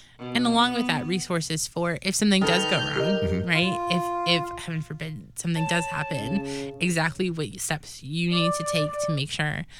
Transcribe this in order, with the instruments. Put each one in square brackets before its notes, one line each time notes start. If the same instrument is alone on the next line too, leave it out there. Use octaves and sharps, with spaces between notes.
[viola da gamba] B2
B3
[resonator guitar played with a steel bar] D#3 A4 B4 [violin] F6 G6
[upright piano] G4 A#4 D#5
[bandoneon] F4
[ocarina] C#5 [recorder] A5
[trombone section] C#3
[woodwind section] D5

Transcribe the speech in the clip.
and along with that resources for if something does go wrong mm-hmm. right if if heaven forbid something does happen exactly what steps you need to take to make sure